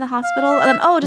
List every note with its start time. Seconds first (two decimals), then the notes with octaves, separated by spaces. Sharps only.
0.23 F5
0.51 E5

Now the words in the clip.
the hospital. And then, oh, to